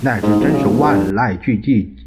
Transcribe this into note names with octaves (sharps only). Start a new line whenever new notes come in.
G#2
B1
C#3
D#1
G2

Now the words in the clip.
那是真是万籁俱寂，